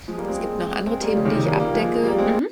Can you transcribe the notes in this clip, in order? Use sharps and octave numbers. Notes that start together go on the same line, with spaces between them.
F3 G#3
G3 A#3
G#3 C4
G#3 C4
G3 A#3
C#3 F3
C3 D#3
C#3 F3
G3 A#3
G3 A#3
F3 G#3
G3 A#3
G#3 C4